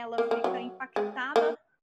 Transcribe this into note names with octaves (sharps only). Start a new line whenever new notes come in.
A#3
A#3
F#3
G#3
A#3